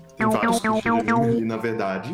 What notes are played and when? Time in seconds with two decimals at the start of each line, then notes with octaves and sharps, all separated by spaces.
0.21 A3
0.43 A#3
0.64 A3
0.86 A#3
1.08 A#3